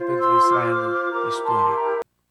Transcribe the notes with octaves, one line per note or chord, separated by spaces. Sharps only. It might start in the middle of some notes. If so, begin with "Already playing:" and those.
Already playing: F4 C5
C6 E6
D6 F6
D6 F6
D6 F6
E4 G4 A#4 A#5 D6
A5 C6
G5 A#5